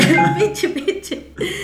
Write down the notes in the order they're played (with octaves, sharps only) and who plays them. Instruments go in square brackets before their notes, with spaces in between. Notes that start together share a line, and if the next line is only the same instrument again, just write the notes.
[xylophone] G#5 G6 C7